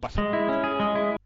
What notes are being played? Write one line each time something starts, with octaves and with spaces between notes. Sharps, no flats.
G#3
E4
C#4
G#4
G#3
E4